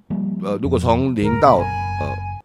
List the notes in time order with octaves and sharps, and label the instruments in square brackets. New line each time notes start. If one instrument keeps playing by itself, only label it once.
[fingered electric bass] F3 G3 A#3
F2
[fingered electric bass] E1 D2 G#2 [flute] A#4
[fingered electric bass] B2 [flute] B5
[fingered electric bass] F#1 [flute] G#5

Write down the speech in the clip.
呃，如果从零到呃。